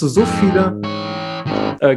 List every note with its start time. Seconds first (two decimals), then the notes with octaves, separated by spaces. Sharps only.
0.17 F2 G#2
0.84 E3 C#5
1.47 G#1 D#3 C#4